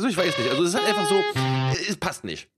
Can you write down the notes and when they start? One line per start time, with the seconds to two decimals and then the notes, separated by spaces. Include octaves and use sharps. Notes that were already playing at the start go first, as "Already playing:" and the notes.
0.18 C5 C#5
0.77 G#4
1.36 C3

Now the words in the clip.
Also ich weiß nicht. Also es ist halt einfach so, äh, es passt nicht.